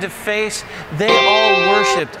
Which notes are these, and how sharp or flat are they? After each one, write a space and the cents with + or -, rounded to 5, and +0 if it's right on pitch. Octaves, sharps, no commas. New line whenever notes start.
G4 +0 C5 +5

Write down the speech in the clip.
to face, they all worshiped